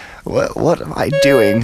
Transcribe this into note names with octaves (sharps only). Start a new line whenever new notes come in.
C#5